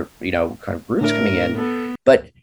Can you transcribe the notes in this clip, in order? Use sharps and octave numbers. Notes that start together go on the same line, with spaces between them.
A2 D4 E4 A#4
B3 A4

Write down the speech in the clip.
you know kind of groups coming in but